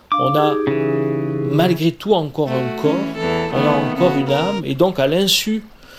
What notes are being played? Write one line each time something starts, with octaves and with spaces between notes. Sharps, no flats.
D4 F5 D6
D#4 G4 G#4
C#3 E3
A3 F#4
E3 C#4
E2 E3 A4
D#3 A3 B3
C#3 B3 F#4
A#4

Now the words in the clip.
on a malgré tout encore un corps, on a encore une âme, et donc à l'insu